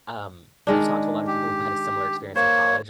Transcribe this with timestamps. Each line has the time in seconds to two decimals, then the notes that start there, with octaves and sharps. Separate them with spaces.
0.67 D#3 G#3 D4
1.27 G4
2.36 A#3 C5 C#5